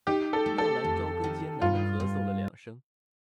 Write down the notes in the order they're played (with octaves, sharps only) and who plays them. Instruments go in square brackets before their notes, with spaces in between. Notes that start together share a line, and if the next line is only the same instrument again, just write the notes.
[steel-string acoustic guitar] D#4 [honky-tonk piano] G4
[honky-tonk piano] A4
[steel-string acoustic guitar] A3
[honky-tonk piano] A4
[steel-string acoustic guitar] F2
D#3
[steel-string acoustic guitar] G2 [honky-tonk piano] F4
[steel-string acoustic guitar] G2